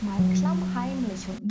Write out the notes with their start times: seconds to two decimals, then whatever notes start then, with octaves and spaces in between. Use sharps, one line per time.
0.19 F#3